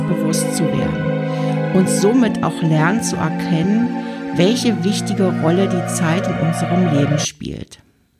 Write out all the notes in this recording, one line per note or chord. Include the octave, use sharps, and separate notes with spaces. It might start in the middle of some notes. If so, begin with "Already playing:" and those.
Already playing: D#3 G#3 C4 B4 C5
F#5
G#5
F3 A#3 C#4 A5
G5
A#2 F3 A#3 F#5
F5
D#5
C#5
D5
C#5